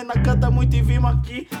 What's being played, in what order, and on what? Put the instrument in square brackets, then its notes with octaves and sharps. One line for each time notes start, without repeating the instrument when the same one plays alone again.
[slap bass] C2 B2 D3 G3